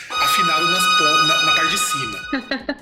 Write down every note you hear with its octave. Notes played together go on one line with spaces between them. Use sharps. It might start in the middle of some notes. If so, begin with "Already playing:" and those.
D#6 F#6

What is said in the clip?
afinado nas, na, na parte de cima.